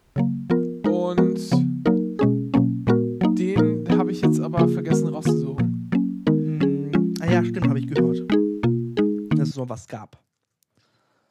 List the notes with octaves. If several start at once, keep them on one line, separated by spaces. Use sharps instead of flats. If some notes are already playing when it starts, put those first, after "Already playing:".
C#3 F#3 A#3
F3 B3 F4 A#4
G#3 D#4 A#4
F3 G#3 B3 F#4 A#4
C#3 F3 B3
F#3 A#3 D#4 A#4
B2 G#3 C#4 G#4
B2 F#3 A#3 C#4
A#2 G#3 B3 F#4 A#4
F#3 A#3 D#4
A#2 F3 A#3 D#4 A#4
F3 B3 D#4 G#4
D#3 A#3 D#4 F#4
C#3 F3 A#3 F4 G#4
D#3 G#3 B3 F#4 A#4
D#3 A#3 F4 G#4
A#2 F3 A#3
F#3 A#3 C#4
D#3 G#3 B3 D#4 A#4
F#3 C#4 G#4
F3 G#3 C#4 F4
A#2 F#3 A#3 F4
B2 A#3 C#4
F3 B3 F#4 A#4
G#3 D#4 G#4
B2 A#3 F4
G#3 D#4 G#4
D#3 A#3 D#4